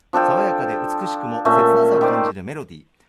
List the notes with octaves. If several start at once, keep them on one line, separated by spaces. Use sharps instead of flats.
F3 D4 A4 G5
A#2 A3 C#4 E5
D#3 G4 C5 D5